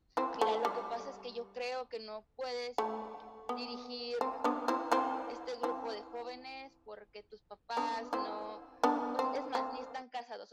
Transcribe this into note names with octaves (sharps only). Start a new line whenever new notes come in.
C4 E4
A3
G3
A3
B3
C4
B3 D4
C4 E4
C4 E4
C4 E4
B3 D4
C4 E4
B3 D4
C4
C4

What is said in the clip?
mira, lo que pasa es que yo creo que no puedes dirigir este grupo de jóvenes porque tus papás no, pues es más, ni están casados.